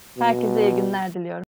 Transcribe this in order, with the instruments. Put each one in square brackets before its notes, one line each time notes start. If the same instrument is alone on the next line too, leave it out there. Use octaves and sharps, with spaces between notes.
[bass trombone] B2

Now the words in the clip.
Herkese iyi günler diliyorum.